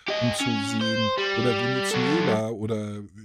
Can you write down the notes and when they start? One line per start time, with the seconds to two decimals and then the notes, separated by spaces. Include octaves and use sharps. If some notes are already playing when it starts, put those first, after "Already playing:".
0.09 G4 D#5
0.41 C#4
0.81 C5
1.18 G3
1.91 F#3 A4